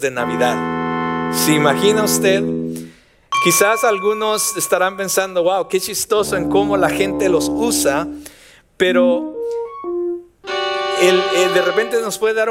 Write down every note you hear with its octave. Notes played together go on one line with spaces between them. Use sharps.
E2 F#4 A4 C6
C#6 D7
D2 D4
B3
D#4
A#4
C#6
F4
F#4 G4 D5